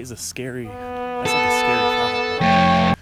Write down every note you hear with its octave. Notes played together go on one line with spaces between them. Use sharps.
B3
A4
F2 A3 C#5 G5